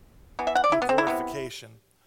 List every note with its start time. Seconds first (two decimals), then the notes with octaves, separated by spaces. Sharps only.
0.39 E3 B3
0.47 E5
0.55 F#5
0.64 D5
0.72 E4
0.82 B3
0.89 C4
0.98 E4
1.07 C3 G3 B3